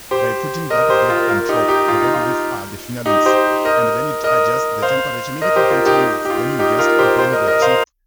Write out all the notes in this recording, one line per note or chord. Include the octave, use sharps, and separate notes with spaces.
G4 C5
A#4 D#5
G4 C5
F4 A#4
F4 A#4
D#4 G4
D#4 G4
F4
D#4
F4
D#4 G4
G4 C5
A#4 D#5
A#4 D#5
C5 F5
A#4 D#5
G4 C5
F4 A#4
D#4 G4
D#4
G4
F4
D#4 G4
F4 A#4
G4 C5
G4 C5
A#4 D#5
A#4 D#5
C5 F5